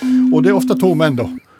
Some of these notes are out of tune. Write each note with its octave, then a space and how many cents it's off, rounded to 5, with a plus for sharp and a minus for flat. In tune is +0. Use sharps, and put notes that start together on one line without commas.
C4 -45